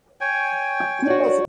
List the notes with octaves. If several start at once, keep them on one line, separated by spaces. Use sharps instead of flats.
C#5 G5 G#5
D4 F#4 C#5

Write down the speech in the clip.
¿Qué pasa?